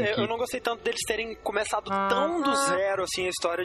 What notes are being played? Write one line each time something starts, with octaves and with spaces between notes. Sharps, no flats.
G3
C#4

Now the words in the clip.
É, que- Eu não gostei tanto deles terem começado tão do zero, assim, a história